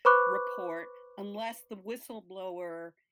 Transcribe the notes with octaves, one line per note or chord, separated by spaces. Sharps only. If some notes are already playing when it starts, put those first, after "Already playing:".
B4 C5 B5 C#6 D6 F#6